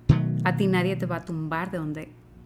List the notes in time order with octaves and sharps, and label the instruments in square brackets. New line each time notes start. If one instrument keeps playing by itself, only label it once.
[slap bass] B2 D#3 F#3 A3